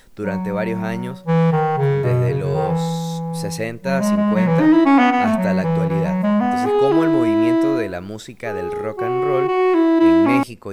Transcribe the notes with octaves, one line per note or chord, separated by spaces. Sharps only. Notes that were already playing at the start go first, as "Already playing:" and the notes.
F#3
E3
D#3
C#3
B2
C#3
C#3
D#3
E3
F#3
G#3
G#3
F#3
E3
D#4
E4
C#4
B3
B3
A3
F#3
E3
E3
F#3
G#3
B3
G#4
E4
G#4
F#4
F#4
E4
E4
C#4